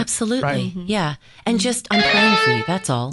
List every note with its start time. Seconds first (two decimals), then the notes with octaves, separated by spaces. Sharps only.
1.94 F5
1.99 G#4
2.05 C#5
2.11 D#5
2.16 A4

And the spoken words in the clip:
Absolutely. Right? Yeah. And just, I'm praying for you. That's all.